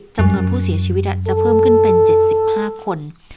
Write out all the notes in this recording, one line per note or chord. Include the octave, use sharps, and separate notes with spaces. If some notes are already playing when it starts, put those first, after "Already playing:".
F#2
A4